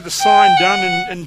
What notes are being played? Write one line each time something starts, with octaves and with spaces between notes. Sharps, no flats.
G5
F#5